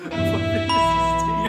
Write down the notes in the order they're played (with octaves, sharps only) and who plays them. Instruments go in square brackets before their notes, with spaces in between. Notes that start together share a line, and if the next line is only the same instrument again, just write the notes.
[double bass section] E2 G2 A#2 [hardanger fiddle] E4 E5
[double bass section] B1 E3 [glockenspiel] B5